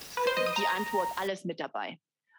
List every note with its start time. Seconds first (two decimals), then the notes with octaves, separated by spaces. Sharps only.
0.17 B4
0.27 C5
0.37 D#5
0.46 D#6
0.56 A#5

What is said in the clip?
die Antwort alles mit dabei.